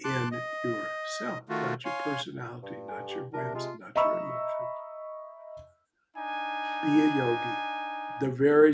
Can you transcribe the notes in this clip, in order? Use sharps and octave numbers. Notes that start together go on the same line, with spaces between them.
A5 C6 D6 F#6
D#5
D#3 A3 F4 F#4
C#5 F5 G#5 C6
G2
A4 G#5
G4
C3 D4 A#4 E5 A5
G#3 F4
D#5 E5 A#5 B5 C#6 E6
D4 D#4 G#5